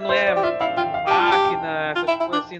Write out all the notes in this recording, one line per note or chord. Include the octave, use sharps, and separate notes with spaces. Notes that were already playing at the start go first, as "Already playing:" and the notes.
Already playing: E5
C5
D5
G4
F4 E5
E4 F5
F4 G5
F5
G4 A5
F4
G4 A5
G5
F4
E4
E4
D4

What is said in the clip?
não é máquina, essas coisas assim,